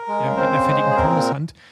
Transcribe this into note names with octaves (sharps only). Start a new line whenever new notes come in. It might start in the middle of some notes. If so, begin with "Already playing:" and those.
Already playing: A#4
G#3
C#3
C4 C5
C#3
G#3
C#3
G#4
C4 A#4
A#2